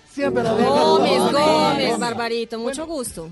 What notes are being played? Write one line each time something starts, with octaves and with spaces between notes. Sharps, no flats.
E2 B2 G3 A#3 F#4
G#4
A2 F#3 A#3 G4
F#4
G2 D#3 G3 A#3 D#4